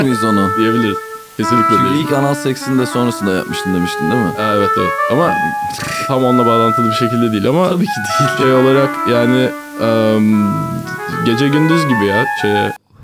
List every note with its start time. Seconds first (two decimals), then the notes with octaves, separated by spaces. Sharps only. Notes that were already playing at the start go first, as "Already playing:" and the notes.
0.09 A4
1.43 E4
2.02 D4
2.61 C#4
2.76 D4
2.91 E4
3.05 E4
3.21 F#4
3.50 G#4
3.79 G#4
4.39 A4
4.58 A4
4.78 C#5
4.98 D5
5.27 G#5
5.81 D5
5.88 E5
6.16 E5
7.87 G#5
7.95 F#5
8.10 E5
8.25 F#4
8.40 E4
8.54 C#4
8.74 D4
8.94 E4
9.13 D4
9.72 D4
10.32 E4
10.85 F#4
10.98 G#4
11.12 A4
11.31 G#4
11.52 B4
11.70 C#5
11.91 A5
12.10 A5
12.25 G#5
12.40 F#5
12.55 G#5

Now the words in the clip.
miyiz onu? diyebiliriz. Kesinlikle Çünkü diyebiliriz. ilk anal seksinde sonrasında yapmıştın demiştin değil mi? Aa, evet evet. Ama tam onunla bağlantılı bir şekilde değil ama Tabii ki değil. şey olarak yani em, gece gündüz gibi ya şeye